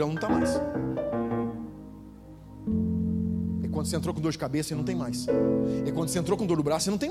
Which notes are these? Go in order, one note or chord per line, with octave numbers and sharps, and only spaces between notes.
G6
E2
C#5
D4
C2
D5
A#2
A#2
F2 A3
B2
F1 C4 E4 A4 B4 C#5